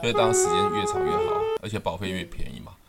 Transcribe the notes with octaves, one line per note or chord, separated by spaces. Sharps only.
G#4
F#4
G#4
G#4
G#4
F#4
G#4
A4
G#4
A4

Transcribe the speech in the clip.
所以当然时间越长越好啊，嗯、而且保费越便宜嘛。